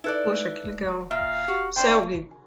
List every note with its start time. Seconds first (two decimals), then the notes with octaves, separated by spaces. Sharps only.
0.04 D#4 E4 A4 B4 D5 F#6
1.11 A#2 E5 F5
1.48 F#4 G4
1.76 D#3 A#3 D4 C5 G5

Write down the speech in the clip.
Poxa, que legal. Selby,